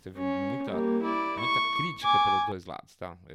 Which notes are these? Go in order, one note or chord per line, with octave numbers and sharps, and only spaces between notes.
C#4
G3 A#3
E4 D5
C#6
G#5 D6